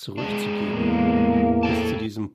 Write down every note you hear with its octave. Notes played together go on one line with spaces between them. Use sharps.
G#3 D4
E2 A2 A#3
A4 G5 A5